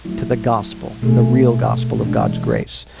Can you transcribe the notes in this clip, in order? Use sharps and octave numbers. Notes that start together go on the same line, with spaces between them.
F#3 A3 E4
B2 A3 D4 G#4
E3 G#3 D4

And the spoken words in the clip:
to the gospel, the real gospel of God's grace.